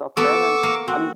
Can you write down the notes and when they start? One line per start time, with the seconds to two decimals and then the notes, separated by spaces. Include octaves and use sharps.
0.17 B3 A4 C#6 D6 E6
0.63 A#3
0.88 C4 F#4